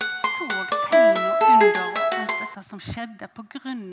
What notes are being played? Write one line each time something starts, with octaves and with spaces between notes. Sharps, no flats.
F#5
C6
F#5
D5
E4
E5
A4
G#4
G#5
E5
F#4
C6